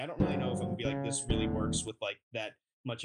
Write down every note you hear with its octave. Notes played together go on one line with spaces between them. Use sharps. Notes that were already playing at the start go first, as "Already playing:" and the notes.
G2 D3 F3 F#3
C#3
E1 E2 A2 D3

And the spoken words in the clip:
I don't really know if a movie like this really works with like that much